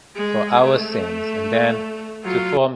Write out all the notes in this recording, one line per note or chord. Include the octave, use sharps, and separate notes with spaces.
G#3
A3
F#3 F4